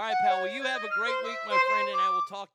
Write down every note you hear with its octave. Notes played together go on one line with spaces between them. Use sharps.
F#5
C#5
G#6
D#5
F6
C5
E5
C5
C5
D6